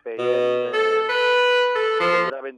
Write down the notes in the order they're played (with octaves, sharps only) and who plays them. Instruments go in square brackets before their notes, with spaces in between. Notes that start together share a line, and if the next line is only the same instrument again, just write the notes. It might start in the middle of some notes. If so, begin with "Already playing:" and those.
[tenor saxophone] B2
A4
B4
A4
F3